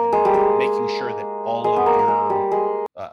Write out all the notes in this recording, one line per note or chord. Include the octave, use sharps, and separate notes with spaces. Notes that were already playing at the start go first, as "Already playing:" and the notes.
Already playing: A#3
G#3
G3
G#3
G#3
B3
A#3
A#3
G#3
G3
G#3